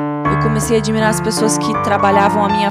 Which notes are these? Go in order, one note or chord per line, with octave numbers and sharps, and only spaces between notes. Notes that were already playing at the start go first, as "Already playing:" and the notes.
Already playing: D3
D2 C#6
D2
F3
D3
C#6
G2 D6
C#6
F3 A5
A#5
A5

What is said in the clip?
eu comecei a admirar as pessoas que trabalhavam à minha